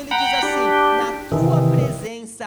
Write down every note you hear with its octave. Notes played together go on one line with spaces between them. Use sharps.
F#5 G5 A#5 B5
D4 G4
C3 D#3 E3